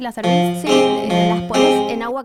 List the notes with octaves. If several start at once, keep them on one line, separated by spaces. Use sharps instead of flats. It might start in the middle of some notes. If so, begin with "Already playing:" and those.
F3
G#3 C4 G4
F3
G#3 C4 G4